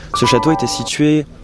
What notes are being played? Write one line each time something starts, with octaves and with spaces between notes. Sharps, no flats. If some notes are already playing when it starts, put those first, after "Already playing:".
D6
B5
A5
G5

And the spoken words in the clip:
Ce château était situé